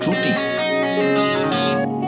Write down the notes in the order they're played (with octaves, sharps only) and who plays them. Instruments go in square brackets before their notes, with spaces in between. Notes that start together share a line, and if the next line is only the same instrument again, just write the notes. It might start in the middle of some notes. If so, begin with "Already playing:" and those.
Already playing: [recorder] D#5
[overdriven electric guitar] C4
C#4
D#4
C#4
C4
G#3
F#3
D#3
[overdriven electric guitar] F3 [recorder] C#5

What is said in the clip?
true peace.